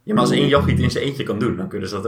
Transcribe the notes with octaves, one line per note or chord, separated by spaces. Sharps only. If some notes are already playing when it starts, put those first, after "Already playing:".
D3 G3 B3 D#4 F#4
F2 C3 E3 G3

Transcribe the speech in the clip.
Ja, maar als één jochie het in zijn eentje kan doen, dan kunnen ze dat